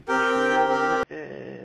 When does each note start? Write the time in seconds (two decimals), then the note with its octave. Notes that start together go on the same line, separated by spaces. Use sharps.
0.08 C4 G4 A#4 G5
0.68 C4 G4 A#4